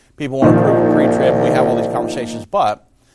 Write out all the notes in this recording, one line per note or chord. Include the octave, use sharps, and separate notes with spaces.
C2 A#2 D#3 F3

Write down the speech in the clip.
People want to prove a pre-trib, and we have all these conversations. But